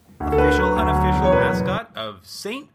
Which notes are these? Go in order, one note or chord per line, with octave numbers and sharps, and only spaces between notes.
D2
A4
D3 B4
F#3
D2
F#3
E2
C#5
B2 B4
F#1